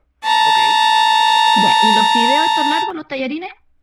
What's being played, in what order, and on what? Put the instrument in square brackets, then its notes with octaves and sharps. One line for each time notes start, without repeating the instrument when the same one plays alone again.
[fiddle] A5 A#5